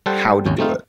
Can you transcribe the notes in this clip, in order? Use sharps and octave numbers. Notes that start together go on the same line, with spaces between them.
G3 A4 C5 F#5 A5
G#1 D#2 C#4
A3 C4 D#4 F4